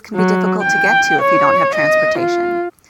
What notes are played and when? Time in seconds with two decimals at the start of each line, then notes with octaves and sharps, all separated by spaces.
0.15 F#3
0.63 G5
1.22 C#5
1.75 D#5
2.19 F4